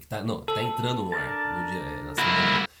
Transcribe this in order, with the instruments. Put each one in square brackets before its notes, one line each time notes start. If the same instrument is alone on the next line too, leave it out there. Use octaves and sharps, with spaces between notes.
[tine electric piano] A4
[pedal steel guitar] D4 A#4 A5
[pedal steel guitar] G3 G#3 F#4 [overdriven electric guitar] A#3 E4